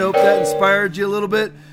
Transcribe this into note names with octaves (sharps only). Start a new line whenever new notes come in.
A#4 B4 C#5 D5 G5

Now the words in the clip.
Hope that inspired you a little bit.